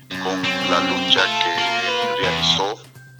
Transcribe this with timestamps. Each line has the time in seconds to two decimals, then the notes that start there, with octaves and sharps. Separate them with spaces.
0.11 F#2
0.44 C4 C#4
1.18 F4 A4 E5 A5
1.58 A#3
1.88 B4
2.24 E2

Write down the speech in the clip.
con la lucha que realizó